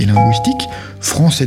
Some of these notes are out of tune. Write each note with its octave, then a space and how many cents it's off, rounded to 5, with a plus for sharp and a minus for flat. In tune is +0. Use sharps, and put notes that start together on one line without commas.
B4 +0 F5 +0 G#5 +0